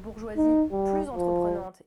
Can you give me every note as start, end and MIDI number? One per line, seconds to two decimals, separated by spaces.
0.37 0.64 63
0.71 1.01 55
1.14 1.59 53